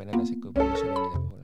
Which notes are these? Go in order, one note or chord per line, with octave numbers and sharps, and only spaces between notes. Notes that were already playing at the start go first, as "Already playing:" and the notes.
A#3 B3 F4
C2 C#4 A4
A#4
B5
F2 C3